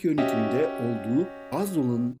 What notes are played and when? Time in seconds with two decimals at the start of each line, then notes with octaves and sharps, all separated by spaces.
0.18 C#4 F#4 G4 D#5 E5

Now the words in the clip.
yönetiminde olduğu az olan